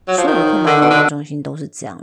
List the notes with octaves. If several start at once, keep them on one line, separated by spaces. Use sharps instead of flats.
F#3
F3
D#3
D3
B2
D3